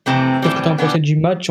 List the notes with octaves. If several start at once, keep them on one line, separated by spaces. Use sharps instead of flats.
F2 C3 E3 A3 C4
A2 E3 G3
A2 E3 G3 B3 D4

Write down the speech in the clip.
qu'est-ce que tu as pensé du match?